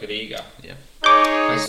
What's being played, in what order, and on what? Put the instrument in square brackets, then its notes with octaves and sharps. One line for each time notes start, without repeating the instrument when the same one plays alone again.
[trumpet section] D#4 G#4 C#5 [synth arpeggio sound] D6 G6